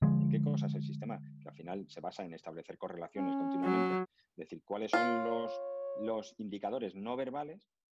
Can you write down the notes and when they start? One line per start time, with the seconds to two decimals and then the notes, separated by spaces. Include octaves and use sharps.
0.02 D3 F3 G#3
3.17 C#4
3.64 F#3
4.93 F4 C#5